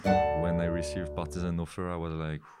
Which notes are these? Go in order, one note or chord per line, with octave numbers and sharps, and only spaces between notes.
D2 D5 F#5 A5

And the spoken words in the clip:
when I received Partizan offer, I was like,